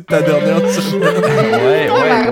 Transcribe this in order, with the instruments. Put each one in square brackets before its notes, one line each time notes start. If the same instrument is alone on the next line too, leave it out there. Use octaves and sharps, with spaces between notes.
[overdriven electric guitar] E3 [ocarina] D5
[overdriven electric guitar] F3 [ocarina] C5
[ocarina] D5
[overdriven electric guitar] G3 [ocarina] C5
[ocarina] B4
G4
[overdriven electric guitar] F3 [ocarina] A4
[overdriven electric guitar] G3
A3
B3
[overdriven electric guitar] D4 [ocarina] G4
[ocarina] A4
[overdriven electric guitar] C4 [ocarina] B4
[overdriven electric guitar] C4
[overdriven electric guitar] B3 [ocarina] A4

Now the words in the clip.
de ta dernière semaine. ouais, ouais,